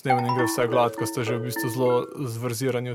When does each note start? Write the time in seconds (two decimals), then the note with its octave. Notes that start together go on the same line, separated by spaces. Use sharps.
0.10 G5
0.19 A5
0.29 B5
0.38 E4 A5 C#6
0.68 A4 C#5
0.98 E4
1.27 A4 C#5
1.56 E4
1.85 G4 B4